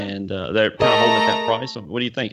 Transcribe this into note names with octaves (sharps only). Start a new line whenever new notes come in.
A3 G#4 A#4 D#5 A#5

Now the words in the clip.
And uh, they're kind of holding at that price. What do you think?